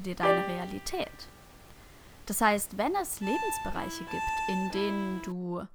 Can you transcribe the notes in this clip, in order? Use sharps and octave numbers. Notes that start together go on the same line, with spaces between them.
G4 D5
A5
E4
A5
E4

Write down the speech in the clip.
dir deine Realität. Das heißt, wenn es Lebensbereiche gibt, in denen du